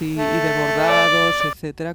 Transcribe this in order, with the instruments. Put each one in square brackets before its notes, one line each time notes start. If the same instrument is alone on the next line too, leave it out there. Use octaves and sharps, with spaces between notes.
[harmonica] A3
[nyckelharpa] D5